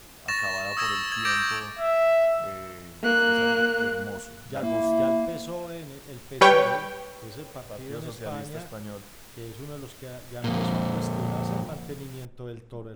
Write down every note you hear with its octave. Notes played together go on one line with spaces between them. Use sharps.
C#6 A6 A#6 E7
D#6 E6 G#6 A#6 E7
G#6
D6 G6 A#6 D7
E5
A#3 F#6
A#3 E4
G3 B4 C#5 G5
F2 A#2